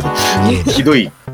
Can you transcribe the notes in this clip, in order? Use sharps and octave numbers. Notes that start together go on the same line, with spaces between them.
G#3 B3 D4 F#4
G#5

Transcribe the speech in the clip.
ひどい